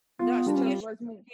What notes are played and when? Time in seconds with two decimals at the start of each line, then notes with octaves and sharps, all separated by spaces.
0.19 B3 F4
0.46 G3 D4
0.55 C#4
0.63 C4